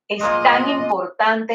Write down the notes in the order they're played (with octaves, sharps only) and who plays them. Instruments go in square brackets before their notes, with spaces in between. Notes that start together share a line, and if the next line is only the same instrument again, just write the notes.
[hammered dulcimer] G#3 A#3 F4 [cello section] D#5